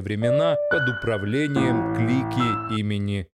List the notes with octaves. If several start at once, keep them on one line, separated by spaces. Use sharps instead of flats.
D5
F#6
A1
E6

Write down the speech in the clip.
времена под управлением клики имени